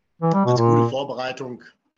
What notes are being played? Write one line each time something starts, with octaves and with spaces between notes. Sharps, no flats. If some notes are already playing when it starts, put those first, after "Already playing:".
E3
G3
B2
A#2